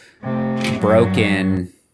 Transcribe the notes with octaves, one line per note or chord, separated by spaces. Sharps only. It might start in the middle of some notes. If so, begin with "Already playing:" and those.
C3 A3
G2 F#3